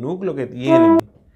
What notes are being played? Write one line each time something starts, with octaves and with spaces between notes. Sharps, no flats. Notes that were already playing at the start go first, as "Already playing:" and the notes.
E4